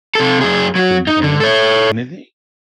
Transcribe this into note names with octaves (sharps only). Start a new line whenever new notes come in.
C3 A4
F#2 G#4
F#3 F#4
D#4
D3
A4 C#5